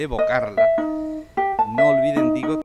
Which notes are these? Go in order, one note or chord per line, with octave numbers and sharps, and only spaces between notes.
D#5
E5
D#4
G4
A5
E5
D#4
D#4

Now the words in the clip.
evocarla. No olviden, digo,